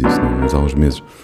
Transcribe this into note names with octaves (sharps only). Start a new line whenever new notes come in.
F#2 B2 D3 F#3 D4
A#4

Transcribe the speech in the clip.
isso, não é? Nós há uns meses